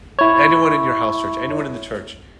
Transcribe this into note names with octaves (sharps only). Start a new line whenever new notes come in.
E4 C#5